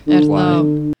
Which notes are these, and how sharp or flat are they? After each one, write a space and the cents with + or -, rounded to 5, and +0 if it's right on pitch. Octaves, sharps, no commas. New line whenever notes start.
D3 +30